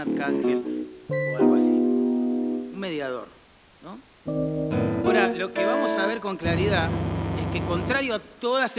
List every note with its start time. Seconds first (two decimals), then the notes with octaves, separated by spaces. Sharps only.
0.05 D#1
0.27 C#2
0.43 B2
0.65 B1
1.09 D3 C5 B6
1.39 B3 D#4 F4 G4
4.27 C2 D#3 C4 D5
4.71 F#2 A2 B3
5.04 A#3 F4 F#4
5.56 A3 D4 E4
6.44 D2 G2 B2 E3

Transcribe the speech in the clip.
arcángel o algo así, un mediador, ¿no? Ahora, lo que vamos a ver con claridad es que contrario a todas